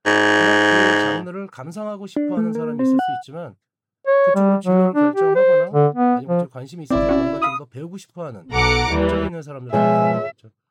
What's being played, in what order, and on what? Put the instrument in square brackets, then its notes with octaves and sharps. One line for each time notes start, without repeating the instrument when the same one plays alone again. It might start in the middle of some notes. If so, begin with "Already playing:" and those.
[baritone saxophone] G#2
[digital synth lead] D4
A3
A#3
C4
F#5
[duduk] C#5
G3
F#3
D4
G4
C5
D3
B3
F3
[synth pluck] G#1 C#3 C4 [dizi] E4 [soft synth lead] D5
[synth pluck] C#4 F#4
[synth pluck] F5 B5 E6 [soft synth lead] D#6
[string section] B1 A4 F#5 A#5 D6 C#7
D#2 E3 G3
[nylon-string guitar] B2 F3 G#3 [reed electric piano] G#4 C#5 [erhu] E5 [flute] G#5